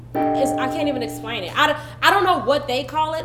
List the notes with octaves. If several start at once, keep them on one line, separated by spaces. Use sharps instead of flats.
D4 G4 A4 D#5 F#5 G5